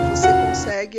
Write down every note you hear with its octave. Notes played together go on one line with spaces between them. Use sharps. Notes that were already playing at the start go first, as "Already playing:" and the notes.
Already playing: F1 D#2 C#3 F4 F5
F#4 F#5